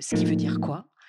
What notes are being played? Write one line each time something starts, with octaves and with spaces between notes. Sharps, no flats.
A2 F3 A3 A#3 D#4